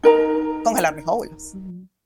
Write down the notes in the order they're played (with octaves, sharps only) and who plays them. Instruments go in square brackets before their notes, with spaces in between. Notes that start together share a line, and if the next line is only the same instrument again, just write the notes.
[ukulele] D#4 A#4 A#5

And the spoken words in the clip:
congelar mis óvulos.